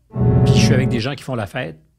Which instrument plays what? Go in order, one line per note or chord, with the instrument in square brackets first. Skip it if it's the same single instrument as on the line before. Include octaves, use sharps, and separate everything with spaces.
[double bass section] F1 A#1 E2 F#3 G#3 A3